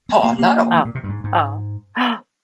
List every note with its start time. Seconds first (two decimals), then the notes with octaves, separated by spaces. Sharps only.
0.09 C4
0.24 A#3
0.39 A#3
0.85 A#2
0.95 C3
1.04 G2
1.09 G#2
1.24 G#2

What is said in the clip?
talar om. Ja. Ja.